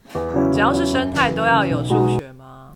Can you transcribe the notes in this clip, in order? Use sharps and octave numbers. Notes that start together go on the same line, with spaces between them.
E2
C#3 F#3 C#4 E4
E2
C#3 F#3 C#4 E4
F#2
C#3 E3
F#2
C#3 E3
B1
B2 G#3 D#4 F#4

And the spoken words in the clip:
啊，只要是生态都要有数学吗？